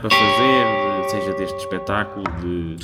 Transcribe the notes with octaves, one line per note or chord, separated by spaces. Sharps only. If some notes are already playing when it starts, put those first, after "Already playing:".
G4 C#5